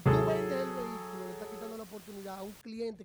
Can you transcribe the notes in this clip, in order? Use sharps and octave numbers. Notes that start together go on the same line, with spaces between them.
D#2 G#2 C3 F#3 G#4 A4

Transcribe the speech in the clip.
tú vendes el vehículo, le estás quitando la oportunidad a un cliente